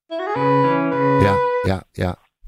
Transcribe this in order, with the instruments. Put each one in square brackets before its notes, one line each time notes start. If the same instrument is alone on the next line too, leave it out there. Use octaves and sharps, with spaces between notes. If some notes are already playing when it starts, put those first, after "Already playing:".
[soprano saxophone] E4
F#4
G#4
[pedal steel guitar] C#3 [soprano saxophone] B4
[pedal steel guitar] E3 C#4
[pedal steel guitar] C#3 [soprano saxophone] B4